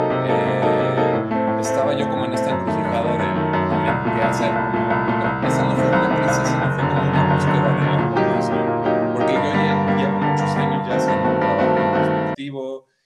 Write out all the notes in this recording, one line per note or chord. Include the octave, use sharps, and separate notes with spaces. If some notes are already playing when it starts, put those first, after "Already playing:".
Already playing: C3 F#3 A#3 D#4 A4
C3
F#3 A#3 D#4 A4
C3
F#3 A#3 D#4 A4
C3
F#3 A#3 D#4 A4
A2
A3 C4
A2
A3 C4
A2
A3 C4
A2
A3 C4
F#2
D#3 A3
F#2
D#3 A3
F#2
D#3 A3
F#2
D#3 A3
C2
A#2 A3
C2
A#2 A3
C2
A#2 A3
C2
A#2 A3
C2
C3 D#3 A3 C4
C2
C3 D#3 A3 C4
C2
C3 D#3 A3 C4
C2
C3 D#3 A3 C4
F#1
F#2 D3
F#1
F#2 D3
F#1
F#2 D3
F#1
F#2 D3
A#2
F#3 A#3 D#4 G4
A#2
F#3 A#3 D#4 G4
A#2
F#3 A#3 D#4 G4
A#2
F#3 A#3 D#4 G4
G2
D3 G3 A#3
G2
D3 G3 A#3
G2
D3 G3 A#3
G2
D3 G3 A#3
G2
D#3 A3 C4 F#4
G2
D#3 A3 C4 F#4
G2
D#3 A3 C4 F#4
G2
D#3 A3 C4 F#4